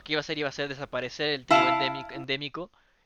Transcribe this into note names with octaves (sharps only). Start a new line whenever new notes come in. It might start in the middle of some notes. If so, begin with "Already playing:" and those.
E4 F5 A5